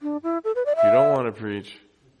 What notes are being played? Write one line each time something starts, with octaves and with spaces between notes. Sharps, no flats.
D4
E4
A4
B4
D5
E5